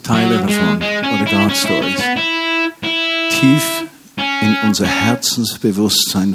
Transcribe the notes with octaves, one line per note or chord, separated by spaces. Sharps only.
F#3
G#3
G#3
C#4
E4
C#4
E4
C#4
B3
E4
E4
C#4
C#4